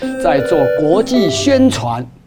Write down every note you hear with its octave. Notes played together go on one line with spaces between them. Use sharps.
C4 C5
A#4 B4 D5
C4
G4 E5
G2